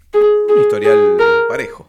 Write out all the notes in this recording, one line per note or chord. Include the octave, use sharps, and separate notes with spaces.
G#4
G#4
G#4
A#4